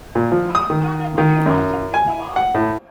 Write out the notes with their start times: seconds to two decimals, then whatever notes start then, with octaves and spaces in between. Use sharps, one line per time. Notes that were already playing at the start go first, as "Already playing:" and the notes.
0.15 A#2
0.32 F3
0.55 D#6
0.70 D#3
1.18 D#3
1.46 F#2
1.94 G#5
2.36 F#5
2.55 A2